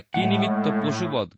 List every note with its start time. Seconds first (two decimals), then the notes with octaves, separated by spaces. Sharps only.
0.14 A2 G#3 A3 F#5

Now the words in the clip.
কি নিমিত্ত পশুবধ